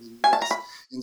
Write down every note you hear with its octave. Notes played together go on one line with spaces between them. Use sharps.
G#5
A5
A#5
B5